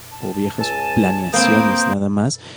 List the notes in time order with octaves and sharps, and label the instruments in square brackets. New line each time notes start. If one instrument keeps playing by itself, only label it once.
[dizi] A5
[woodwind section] C#2 A5 [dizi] G#5
[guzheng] A#3 C4 [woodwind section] B4 D#6 [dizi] G6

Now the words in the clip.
o viejas planeaciones nada más